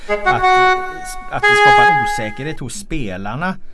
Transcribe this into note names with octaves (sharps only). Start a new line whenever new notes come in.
G#3 G#4
F#4 F#5
F#4 F#5
G#4 G#5